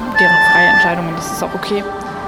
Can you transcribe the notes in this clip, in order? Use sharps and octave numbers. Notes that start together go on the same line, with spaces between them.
A5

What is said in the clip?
deren freie Entscheidung und das ist auch okay.